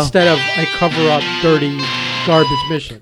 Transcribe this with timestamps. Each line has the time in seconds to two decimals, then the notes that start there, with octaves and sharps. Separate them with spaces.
0.20 G4 B4
0.37 G4
0.91 B2 B3
1.20 F3
1.79 B2 C5
2.32 B5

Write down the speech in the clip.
instead of a cover-up, dirty, garbage mission.